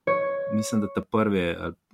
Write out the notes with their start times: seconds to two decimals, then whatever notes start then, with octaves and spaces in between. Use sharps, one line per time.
0.07 C#5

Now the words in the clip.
mislim, da ta prve,